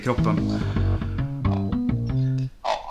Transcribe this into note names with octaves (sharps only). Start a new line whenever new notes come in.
E3
G#1
G1
F#1
F#1
C#3
G2
B3
A#1
C3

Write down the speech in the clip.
kroppen. Ja. ja,